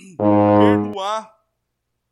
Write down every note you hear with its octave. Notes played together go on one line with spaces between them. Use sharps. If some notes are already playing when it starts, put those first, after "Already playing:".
G#2